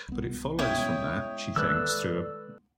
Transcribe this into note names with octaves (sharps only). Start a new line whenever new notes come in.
C2 B3
G#3 B3 C#4 E4 C#5 G5 D#6
D#3 G#3 A4 B4 D5 E6 F#6